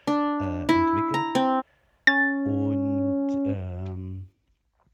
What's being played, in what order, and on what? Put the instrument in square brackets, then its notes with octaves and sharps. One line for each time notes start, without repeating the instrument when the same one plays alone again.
[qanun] D4
E4
A#5
C4
[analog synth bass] C#4 [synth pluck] A6